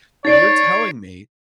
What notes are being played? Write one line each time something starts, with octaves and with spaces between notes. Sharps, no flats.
D#4 C#5 D5 A6 C7 D7